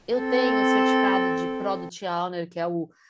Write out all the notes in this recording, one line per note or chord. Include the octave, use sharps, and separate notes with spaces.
C4 A4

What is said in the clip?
eu tenho o certificado de Product Owner, que é o,